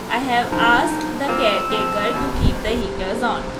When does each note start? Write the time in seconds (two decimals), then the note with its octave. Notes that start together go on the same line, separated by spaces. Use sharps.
0.52 D3 F3 D#4
1.28 A#3 C4 F4 E6
1.70 F3 C4
2.14 D#2 B2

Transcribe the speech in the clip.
I have asked the caretaker to keep the heaters on.